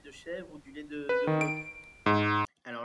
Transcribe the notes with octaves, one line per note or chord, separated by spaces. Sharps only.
B4
D#3
D7
G#2